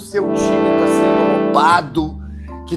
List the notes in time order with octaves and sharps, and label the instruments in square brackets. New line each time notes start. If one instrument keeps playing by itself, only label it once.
[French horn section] E3 G3 A3 D4 E4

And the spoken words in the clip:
seu time está sendo roubado, que